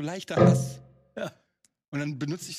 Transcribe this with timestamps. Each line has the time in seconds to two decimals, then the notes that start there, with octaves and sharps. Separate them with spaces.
0.37 C2 A2 F3